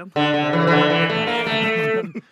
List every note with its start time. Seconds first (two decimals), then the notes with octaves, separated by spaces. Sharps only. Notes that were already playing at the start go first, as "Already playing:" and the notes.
0.16 D3
0.34 D3
0.53 E3
0.67 E3
0.72 D3
0.90 E3
1.10 A3
1.27 A#3
1.47 A3